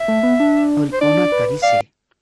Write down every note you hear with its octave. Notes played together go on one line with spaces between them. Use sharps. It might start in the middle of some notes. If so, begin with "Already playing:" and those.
Already playing: E5
A3
B3
D4
C5
D4 D5
B4
D5 F5